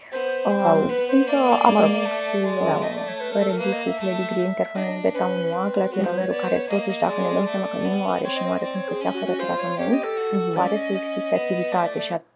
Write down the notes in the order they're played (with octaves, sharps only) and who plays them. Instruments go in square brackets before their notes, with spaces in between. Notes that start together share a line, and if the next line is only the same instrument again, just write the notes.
[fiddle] B3 [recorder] C5
[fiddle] C4
[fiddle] B3 [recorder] B4
[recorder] C5
[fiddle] A#3 [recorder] D5
[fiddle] A3
G#3
[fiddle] A3 [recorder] D#5
[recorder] D5
C#5
B4
A#4
A4
A#4
[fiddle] A#3 [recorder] B4
[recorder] D#5
E5
[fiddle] A3
[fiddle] D4 [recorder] D#5
[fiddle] C#4 [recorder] B4
[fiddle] C4
[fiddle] B3 [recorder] F#4
[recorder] C5
C#5
[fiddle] B3 [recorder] D5
[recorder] C5
C#5
[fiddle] A#3 [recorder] D#5
[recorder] D#5
[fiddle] G#3 [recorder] D5
[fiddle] A3
B3
[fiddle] C4 [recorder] C#5
[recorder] D#5
D#5
[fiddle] C4 [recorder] D5
[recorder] C#5
G#4
[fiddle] C#4
[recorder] F#4
F#4
[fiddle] F4 [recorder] C5
[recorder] C#5
[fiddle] G4 [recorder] C#5
[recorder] D#5
A4
[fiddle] F#4
[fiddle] C#4 [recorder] D5
[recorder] D#5
D#5
[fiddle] B3
[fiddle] A3 [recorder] D5
[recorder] D5
D5